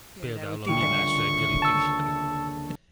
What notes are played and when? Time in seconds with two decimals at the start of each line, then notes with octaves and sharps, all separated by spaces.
0.67 D#1 D2 C#3 C#6
1.62 A5 E6